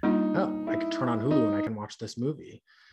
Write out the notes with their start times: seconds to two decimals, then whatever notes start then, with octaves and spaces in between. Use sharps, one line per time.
0.03 G3 A#3 D4 D#4 F4
0.67 E4
1.31 D#4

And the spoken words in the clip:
oh i can turn on hulu and i can watch this movie.